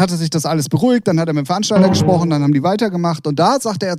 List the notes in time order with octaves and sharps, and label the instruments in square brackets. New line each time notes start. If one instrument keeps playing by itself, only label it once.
[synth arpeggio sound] F#3
G3
G#2
D#3